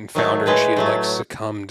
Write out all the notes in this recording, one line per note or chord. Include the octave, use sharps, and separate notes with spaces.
D#3 F#3 A3
A2 G#3 B4
A2 F#3 A3